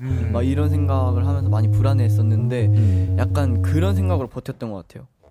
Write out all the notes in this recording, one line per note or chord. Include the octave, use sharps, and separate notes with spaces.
F2
F#2
F#2
G#2
B2
G#2
F#2
F#2
F#2